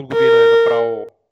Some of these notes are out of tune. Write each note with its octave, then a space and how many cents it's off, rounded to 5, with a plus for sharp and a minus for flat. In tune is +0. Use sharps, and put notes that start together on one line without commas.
A#4 -20